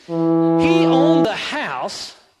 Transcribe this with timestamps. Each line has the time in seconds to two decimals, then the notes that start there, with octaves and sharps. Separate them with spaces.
0.10 E3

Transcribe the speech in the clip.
He owned the house